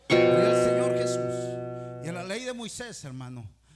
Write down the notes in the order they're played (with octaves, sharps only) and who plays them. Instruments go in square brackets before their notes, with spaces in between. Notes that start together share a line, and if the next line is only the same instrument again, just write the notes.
[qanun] B2 F3 G5 C#6